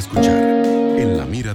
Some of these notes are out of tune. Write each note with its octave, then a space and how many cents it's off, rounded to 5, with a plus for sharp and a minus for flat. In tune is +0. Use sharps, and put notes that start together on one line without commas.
A#3 +0 C#4 +0 F5 +0